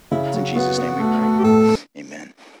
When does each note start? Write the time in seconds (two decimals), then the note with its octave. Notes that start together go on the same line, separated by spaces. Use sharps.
0.11 C#3 E4
0.33 F#3 F#4
0.56 B3 F#4
0.78 B3
0.99 A3
1.21 A3
1.39 G4
1.43 A2 A4